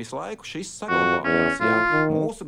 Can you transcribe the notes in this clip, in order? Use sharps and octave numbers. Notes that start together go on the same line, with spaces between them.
F2 F#4
E2 C#4
A2 F4
D#3